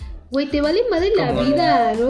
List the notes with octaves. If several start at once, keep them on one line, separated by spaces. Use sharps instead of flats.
D5
F5